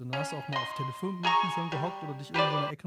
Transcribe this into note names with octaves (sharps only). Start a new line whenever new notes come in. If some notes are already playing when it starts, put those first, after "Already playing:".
C#4
D#5 C6
A3 G#4 A#5 C#6
G3
G4 B4 C5 D5